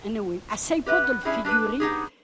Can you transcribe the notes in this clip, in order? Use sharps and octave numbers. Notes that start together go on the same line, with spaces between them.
G4 B4 D#5 E5
B3
C#4 D4 E4 G4 G#4
D4 G4 G#4 B4
B3 D#4 G4 G#4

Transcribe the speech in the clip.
Anyway, essaye pas de le figurer.